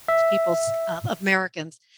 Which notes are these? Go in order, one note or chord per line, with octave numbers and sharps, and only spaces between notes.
E5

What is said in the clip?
of people uh, americans